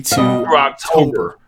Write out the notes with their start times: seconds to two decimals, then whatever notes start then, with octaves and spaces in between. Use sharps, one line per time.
0.11 F5
0.17 B2 G3 D#5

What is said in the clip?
to Through October.